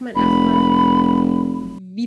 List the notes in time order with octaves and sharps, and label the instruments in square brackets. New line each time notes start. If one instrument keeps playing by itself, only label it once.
[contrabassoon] F1 [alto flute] B5